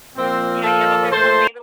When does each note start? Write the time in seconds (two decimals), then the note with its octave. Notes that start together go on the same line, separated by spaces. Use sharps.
0.16 A#2 F3 A#3 C4
0.63 F4 A4
1.11 A#2 A3 A4 C5